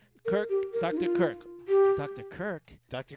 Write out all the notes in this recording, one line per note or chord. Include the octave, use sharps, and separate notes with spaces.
A#4
G4
A#4
D#4
F4
G4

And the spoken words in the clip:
Kirk, Dr. Kirk. Dr. Kirk, Dr.